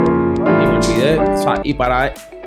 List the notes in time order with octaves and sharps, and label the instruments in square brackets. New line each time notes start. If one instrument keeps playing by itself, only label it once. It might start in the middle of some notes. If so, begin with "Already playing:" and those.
Already playing: [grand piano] C#3 F3 A#3 C#4 F4
A2 E3 G3 D4 F4
G3 D4 G4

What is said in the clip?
Y me olvidé, o sea, y para